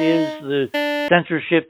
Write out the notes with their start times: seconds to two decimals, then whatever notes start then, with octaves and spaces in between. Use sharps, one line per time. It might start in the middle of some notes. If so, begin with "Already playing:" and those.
Already playing: D#4
0.74 D4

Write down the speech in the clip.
is the censorship